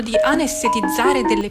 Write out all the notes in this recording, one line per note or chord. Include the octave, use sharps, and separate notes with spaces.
D#5
D4
B5
D#4
F#4
E4